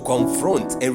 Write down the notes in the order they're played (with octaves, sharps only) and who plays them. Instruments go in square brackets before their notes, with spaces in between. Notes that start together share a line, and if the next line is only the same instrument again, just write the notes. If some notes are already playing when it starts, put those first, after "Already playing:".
Already playing: [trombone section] E3 B3 D4 F#4
[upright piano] C#4 E4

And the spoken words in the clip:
confront and